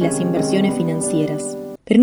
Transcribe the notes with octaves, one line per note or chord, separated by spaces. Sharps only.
C3 D#3 G#3 C#4
C3 D#3 G#3 C#4
G3 B3 D4
G3 B3 D4